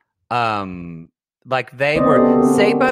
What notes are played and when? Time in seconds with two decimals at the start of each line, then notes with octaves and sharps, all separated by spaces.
1.96 D3 B3 C4 C5 D5 D#5
2.15 B3 C#4 F#4 G4 A4 B4
2.39 C4 D4 A#4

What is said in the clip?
um, like they were Saved by